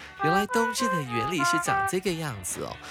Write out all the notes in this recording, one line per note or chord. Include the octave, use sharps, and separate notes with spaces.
G4
B4
C5
G#4
F4
G4